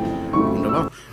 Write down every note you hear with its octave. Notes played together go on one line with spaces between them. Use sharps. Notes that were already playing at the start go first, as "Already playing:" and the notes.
Already playing: F2 C#3 E3 A3 G5
F2 C#3 E3 A3 C#6
E6